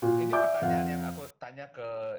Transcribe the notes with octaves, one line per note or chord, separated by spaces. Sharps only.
A#2 F#4
D5 E5 G#5 D6 G6
F2 F5 F#5